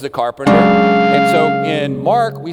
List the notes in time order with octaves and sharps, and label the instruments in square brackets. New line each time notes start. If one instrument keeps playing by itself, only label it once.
[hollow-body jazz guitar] C#3 D4 [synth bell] F#3 G#3 [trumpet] F5